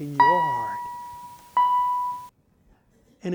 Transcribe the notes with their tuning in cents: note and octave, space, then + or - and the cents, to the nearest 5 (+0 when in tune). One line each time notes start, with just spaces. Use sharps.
B5 -35
B5 +0